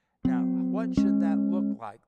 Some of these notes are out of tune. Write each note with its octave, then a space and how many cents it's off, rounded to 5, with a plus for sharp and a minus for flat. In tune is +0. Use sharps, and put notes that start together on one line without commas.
F#3 +0 C4 -35
G#3 +0 C#4 -25